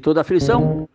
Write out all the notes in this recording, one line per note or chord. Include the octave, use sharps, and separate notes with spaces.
C#3
C#3
D#3